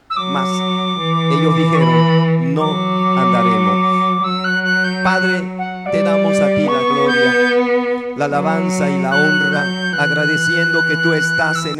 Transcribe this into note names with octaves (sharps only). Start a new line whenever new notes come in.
E6
F#3 D6
E3
C#6
B5
F#3 D6
F#3 E6
F#6
F#6
G6
F#6
F#5
G3 D5
B3 C#6
G6
F#3
F#3 F#6
G6
E3 F#6
E6